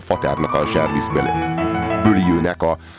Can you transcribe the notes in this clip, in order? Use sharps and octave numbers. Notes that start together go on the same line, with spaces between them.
B2 B5
B5
B2 C#6
D6
A2 C#6
B5
A2 A5
B5
E3 C#6
F#5
G#5
E3
F#5
A2 E5
F#5
A2
E5
A2 F#5
B5
A2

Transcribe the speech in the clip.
Faternak, a Jervis Böliőnek a,